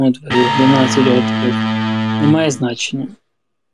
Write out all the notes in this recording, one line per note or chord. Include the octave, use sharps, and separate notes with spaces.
A2 A#5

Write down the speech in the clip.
отворів, 12 отворів. Не має значення.